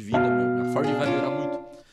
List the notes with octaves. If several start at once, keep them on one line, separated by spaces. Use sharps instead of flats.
B2 F5
D4 G#4
C#4 D4 F4